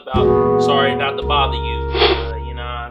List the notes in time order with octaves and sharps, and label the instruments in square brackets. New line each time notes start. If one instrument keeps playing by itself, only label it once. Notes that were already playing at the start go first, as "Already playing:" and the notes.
[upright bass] E2 A#2 [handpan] G#3 F#4 G#4 [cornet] B3
[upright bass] C#2 [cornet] A#4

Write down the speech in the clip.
about sorry not to bother you. Uh, you know, I